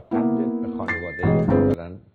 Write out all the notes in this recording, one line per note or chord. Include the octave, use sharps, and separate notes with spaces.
A#3 B3 E4
A6 C7
A1 B2 G#3 D#5
G1 D3 G#3 C4 G#4 B4